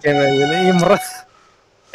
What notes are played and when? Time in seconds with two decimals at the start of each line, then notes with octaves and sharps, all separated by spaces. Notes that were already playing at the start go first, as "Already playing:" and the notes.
0.11 F#5